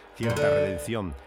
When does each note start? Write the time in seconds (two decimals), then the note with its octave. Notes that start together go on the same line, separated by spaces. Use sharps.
0.23 A#2
0.30 F#2
0.37 D3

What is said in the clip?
cierta redención.